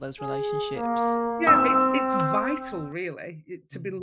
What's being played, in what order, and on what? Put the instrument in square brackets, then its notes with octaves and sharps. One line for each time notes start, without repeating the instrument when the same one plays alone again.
[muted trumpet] G#4
A#3
[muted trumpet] C4 [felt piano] E6